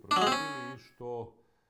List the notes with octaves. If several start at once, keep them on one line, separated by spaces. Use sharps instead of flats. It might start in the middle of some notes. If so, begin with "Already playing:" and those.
D4
F#3
G#3
C4
C#4